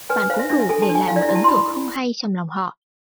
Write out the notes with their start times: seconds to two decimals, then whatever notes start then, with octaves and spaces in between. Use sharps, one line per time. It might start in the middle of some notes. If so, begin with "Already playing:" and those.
0.10 B4 G#5
0.30 C5 F5
0.39 E5
0.49 D4 E5
0.60 E5
0.69 A4 G#5
0.82 A5
0.89 D4
0.95 G#5
1.08 E4 F5
1.16 D5
1.22 E5
1.29 E4
1.35 A5
1.44 C6
1.48 E4 B5
1.68 E4